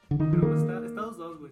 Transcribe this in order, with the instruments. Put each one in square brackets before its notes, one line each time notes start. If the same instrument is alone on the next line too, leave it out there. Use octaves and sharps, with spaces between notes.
[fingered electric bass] D3
[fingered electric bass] D#3 [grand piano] D#4
[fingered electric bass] F3
[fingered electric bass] D#3 [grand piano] A#3